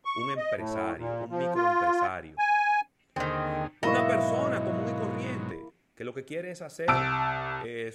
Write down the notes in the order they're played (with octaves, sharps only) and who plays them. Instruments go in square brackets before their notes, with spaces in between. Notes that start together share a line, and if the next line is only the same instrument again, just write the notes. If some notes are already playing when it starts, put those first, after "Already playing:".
[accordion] C#6
D#5
A2
A#2
F3
F4
G#5
[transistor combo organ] D#2 D3 G#4 [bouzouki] D#3 C4
[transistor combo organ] G#2 B2 F#3 [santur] A#3 E4 C#6 [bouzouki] D#5 E5
[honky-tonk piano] C2 A5 E6 D7